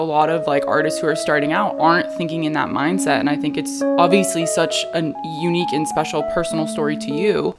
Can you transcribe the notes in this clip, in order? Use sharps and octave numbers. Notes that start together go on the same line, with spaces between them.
A4 D#5
C#4 C#5
E4 D#5
E4 E5
D#5
C#4
C#5
C#4
D#5
C#4
F#4
C#4
C#4
C#4
C#4
C#4 C#5
F#4 E5
A4 D#5
F#4 E5
C#4
G#5
C#4
A5
A3 G#5
A3 F#5
D#4 E5
A3
A3
A4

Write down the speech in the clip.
lot of like artists who are starting out aren't thinking in that mindset and I think it's obviously such a unique and special personal story to you